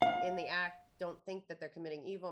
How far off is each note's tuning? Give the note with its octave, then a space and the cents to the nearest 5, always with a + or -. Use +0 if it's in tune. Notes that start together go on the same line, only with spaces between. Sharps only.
F5 +35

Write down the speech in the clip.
in the act don't think that they're committing evil.